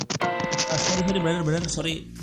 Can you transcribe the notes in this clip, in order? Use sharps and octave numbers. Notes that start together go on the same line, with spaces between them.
D4 E4 F4 A#4 C5 E5 F5 C6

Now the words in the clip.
Ah, sorry sorry brother brother sorry